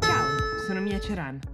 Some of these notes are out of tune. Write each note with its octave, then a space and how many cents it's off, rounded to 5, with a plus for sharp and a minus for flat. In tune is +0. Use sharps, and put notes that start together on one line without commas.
A4 -20